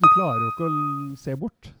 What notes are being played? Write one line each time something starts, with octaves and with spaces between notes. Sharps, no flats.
D#6